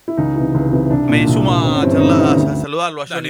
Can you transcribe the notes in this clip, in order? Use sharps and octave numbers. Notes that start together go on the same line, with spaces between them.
E4
C#2 D#4
C3 E3
C#2
C3 E3
C2 D4
A#2
C2
A#2
G1 C4
C#4
G2 E3 C4
C#4
G1 D#4
G2 E3
D2